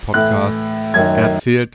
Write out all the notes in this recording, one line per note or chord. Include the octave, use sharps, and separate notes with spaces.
A2 E3 F#6
F#2 D#3 G#6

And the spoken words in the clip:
Podcast, erzählt,